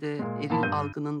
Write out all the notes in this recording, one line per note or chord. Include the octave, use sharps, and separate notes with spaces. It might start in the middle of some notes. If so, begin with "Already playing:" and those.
A#2 G#3
A#2 F3 A#3 A5 B5
G2 G6 D#7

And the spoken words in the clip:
de eril algının